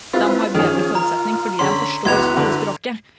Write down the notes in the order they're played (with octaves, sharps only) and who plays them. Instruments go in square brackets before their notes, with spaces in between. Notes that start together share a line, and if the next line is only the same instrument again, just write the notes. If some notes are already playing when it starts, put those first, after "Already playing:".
[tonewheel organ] C4 E4 B4 [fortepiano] F4
[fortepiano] D#3 [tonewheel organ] F3 C#4 G#4
[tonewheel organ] F4 [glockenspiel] A#5
[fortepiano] D3 C#4 [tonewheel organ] B5 [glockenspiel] C6
[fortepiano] C#2 B3 [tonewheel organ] E4 F#4 B4 [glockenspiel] C6 G#6 F7
[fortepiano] D3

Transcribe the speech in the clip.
de har bedre forutsetning fordi de forstår skolespråket.